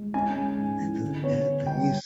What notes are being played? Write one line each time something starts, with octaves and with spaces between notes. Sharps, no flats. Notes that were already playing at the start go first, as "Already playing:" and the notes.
Already playing: G#3
C#4 G#5
G#3
G#2
E3
D3
B3 C#5
D3
G3 G5